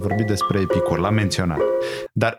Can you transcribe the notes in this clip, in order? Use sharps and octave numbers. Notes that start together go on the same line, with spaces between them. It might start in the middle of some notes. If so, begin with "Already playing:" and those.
Already playing: F4 G#4 C5
F5
D6
F4 G#4 C5
F4 G#4 C5